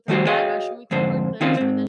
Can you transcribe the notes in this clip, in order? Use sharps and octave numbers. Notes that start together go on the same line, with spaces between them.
D#3 G3 A3 F#4 G4 C5
F#4 G#4 C#5 D#5 F5 G5
F2 G#2 D3 C5
D#3 C4 C#4 D#4 F4 C5
G#2 C4